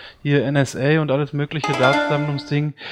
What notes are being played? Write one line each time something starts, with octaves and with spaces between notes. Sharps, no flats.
G#4
E4
F5
D4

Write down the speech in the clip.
hier NSA und alles mögliche Datensammlungsding.